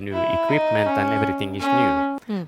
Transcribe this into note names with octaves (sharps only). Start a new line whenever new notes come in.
E4
D#4
C#4
C#4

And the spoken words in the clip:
new equipment, and everything is new. Mm.